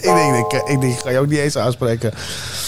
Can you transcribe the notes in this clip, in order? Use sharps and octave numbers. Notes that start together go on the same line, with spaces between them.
A4 C5 D#5 F#5 G#5 C6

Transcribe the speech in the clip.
Ik denk, ik, ik, denk, ik ga je ook niet eens aanspreken.